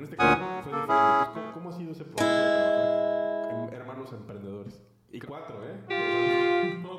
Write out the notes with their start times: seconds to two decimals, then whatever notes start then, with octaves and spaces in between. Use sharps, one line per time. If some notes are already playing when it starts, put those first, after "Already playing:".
0.19 D2 A#2 C#4 F#5 G#5 D#6
0.40 F#3
0.72 A#3 A4
0.88 C#4 E4 G#4
1.35 A3
2.18 G#3 E4
5.90 F4 G4